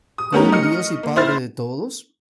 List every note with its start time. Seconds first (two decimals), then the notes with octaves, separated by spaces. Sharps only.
0.18 D#6
0.32 A3 B3 C#4 D#4 G4 A#4
0.52 A3 D#5 F6 C#7
1.03 A#3
1.16 E4 C5 E5 F6 A6